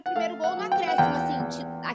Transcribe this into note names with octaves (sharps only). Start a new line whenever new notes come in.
F#5
A3 F5
F#5
F#3
G5
F#5
E2 G5
E2